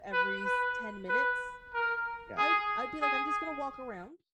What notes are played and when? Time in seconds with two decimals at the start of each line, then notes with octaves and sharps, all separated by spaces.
0.13 B4
0.45 B4
1.09 B4
1.74 A#4
2.37 G#4
3.02 G#4